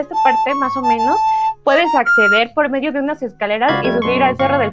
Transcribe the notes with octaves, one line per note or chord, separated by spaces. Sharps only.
A5
C#6
A5
A5
D#5
A#5
F6
C#2 F#4 D5 F5 B5 G#6
F2 G3 A3 G#6
F#2 B2 C6 C#6
G1 F5 C#6